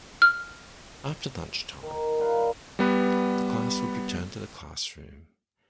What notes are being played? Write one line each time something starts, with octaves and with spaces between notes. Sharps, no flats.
F6
D#3
G3 D#4 B4 F5
G3 B3 B4